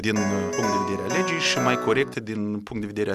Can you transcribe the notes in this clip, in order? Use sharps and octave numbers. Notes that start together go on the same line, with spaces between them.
E2 C#5
C#5
B2 B4
F#3 C#5
C#5
B1 E5